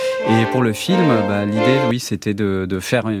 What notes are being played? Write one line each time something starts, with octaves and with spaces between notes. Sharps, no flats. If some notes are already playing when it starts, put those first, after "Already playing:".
Already playing: C5
A3 D4 G4
A#3 D#4 A4 C5
D4 F4 A4 C5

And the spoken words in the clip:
Et pour le film, bah, l'idée, oui, c'était de, de, faire,